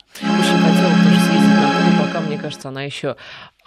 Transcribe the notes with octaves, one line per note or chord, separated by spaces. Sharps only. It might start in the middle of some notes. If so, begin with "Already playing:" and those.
F3 G#3 C#4 G#5 E6 G6